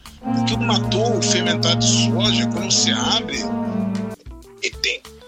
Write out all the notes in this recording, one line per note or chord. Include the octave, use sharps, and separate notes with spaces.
A#2 A#3 C4
G#3 A#3
A#2
G#3 A#3
A2 A3 B3
G#3 A#3
G3 A3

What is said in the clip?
Porque o natô, fermentado de soja, quando você abre, ele tem